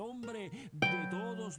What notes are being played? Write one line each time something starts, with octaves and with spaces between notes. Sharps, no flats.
A#4
F#3 F#4 B4 G5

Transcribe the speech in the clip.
hombre de todos